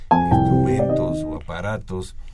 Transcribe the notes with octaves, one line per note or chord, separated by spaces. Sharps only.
F2 G#5
C2 G5
C3
C3
D5
D#3 D#5
D#3